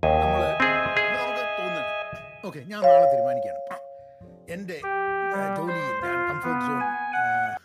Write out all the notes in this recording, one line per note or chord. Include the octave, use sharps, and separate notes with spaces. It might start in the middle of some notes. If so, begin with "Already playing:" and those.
D#2 D#5 E5 G#5
C4 G#4
G#4
C#5 F5
G4
G3
C5
F4
B3
G#5
F#5